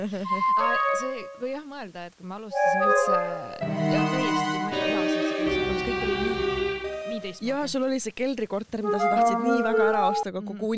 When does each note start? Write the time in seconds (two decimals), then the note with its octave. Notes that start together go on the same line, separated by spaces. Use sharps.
0.24 C6
0.57 C#5 D#5
2.52 C#5 D5 G5 G#5
2.68 C#5
2.82 G#4 C5 C#5 D#6
3.01 D5 F5
3.61 D#3 G3 E5 F#5 B5 C6
3.94 D#6 E7
4.72 D#4 G4 C#5 D5
5.47 C2 F#4 G4
6.84 D#5
8.82 G#4
8.99 F5
9.15 A#3
9.45 A#4
9.68 A4
9.91 G#5